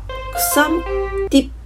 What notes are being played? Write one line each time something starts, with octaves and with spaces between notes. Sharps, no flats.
C5
F5
C5
G4